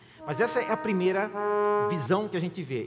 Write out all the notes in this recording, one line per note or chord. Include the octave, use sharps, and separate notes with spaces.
D#4
G#3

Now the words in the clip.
Mas essa é a primeira visão que a gente vê.